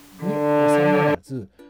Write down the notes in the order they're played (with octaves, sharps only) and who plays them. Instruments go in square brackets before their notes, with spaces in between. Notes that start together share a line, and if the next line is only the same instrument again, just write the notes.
[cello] D3